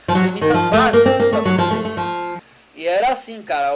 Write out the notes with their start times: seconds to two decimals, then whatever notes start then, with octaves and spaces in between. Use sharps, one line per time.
0.08 F3
0.15 F#3
0.41 D#3
0.54 F3
0.73 A3
0.93 A#3
1.06 C4
1.20 A#3
1.33 A3
1.45 F#3
1.58 F3
1.71 A3
1.85 A3
1.97 F3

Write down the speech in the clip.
premissas básicas do estatuto dele. E era assim, cara.